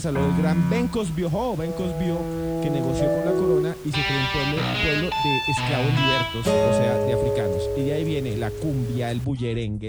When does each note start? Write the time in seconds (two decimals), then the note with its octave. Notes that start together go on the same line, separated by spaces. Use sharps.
0.15 F2
1.55 E3
2.99 D5
3.28 F#4
3.94 G3
4.57 B1
4.74 G#3
5.12 A5
5.57 B2
5.97 E4
6.45 G#2 G#3 G#4 C#5 D#5 A5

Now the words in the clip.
salió el gran Bencos Biojó, Bencos Bio, que negoció con la corona y se creó un pueblo, pueblo de esclavos libertos, o sea, de africanos. Y de ahí viene la cumbia, el bullerengue,